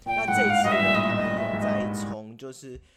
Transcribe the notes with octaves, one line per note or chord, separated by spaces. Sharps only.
A#2 G5
G#2 F#5
A2
F5
G2 D#5
E5
A#2
A2 D#5
D#5
A2
E5
G#2
D#5